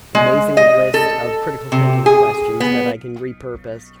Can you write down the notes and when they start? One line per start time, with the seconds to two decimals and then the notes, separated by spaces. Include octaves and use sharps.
0.15 G#3
0.57 D#5
0.94 A4
1.72 C3
2.06 G#4
2.60 B3